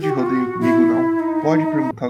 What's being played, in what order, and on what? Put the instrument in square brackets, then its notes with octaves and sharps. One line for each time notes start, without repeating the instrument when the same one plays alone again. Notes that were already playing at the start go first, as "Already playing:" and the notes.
[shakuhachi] G4
F#4
F4
F#4
E4
D#4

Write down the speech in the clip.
de rodeio comigo, não. Pode perguntar